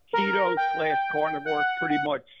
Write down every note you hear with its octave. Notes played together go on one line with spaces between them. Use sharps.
A#4
G5
F#5
F#5